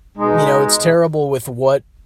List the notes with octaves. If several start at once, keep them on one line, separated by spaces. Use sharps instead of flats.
B2 G#3 D#4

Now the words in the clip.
you know, it's terrible with what